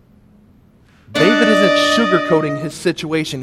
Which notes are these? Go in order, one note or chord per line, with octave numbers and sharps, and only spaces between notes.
D4 D5 D#5 F#5 A5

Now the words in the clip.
David isn't sugarcoating his situation.